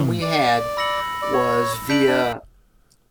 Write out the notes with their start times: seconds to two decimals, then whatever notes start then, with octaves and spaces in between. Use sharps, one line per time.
0.22 D5
0.77 B5 E6 A#6 C#7 F#7
1.22 D5
1.33 C#5
1.90 D4 G6 B6 D7 F#7
2.08 D4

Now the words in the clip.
No. we had was via